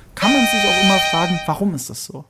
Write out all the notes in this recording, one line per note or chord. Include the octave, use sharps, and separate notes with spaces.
D#5 G5